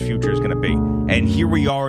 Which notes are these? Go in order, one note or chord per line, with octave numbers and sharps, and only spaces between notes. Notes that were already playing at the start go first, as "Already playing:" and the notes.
Already playing: B1 B2 A4
D3 G#4
D2
F#2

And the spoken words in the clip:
future is going to be. And here we are